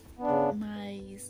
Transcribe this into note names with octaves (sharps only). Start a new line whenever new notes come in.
C#3 B3 D4